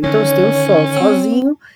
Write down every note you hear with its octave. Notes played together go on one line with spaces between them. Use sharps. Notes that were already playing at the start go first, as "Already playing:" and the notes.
D3 D#3 C#4 C#5
C4